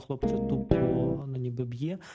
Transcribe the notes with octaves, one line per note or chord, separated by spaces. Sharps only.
C2 G#3 A#3
A1 C3 E3 G3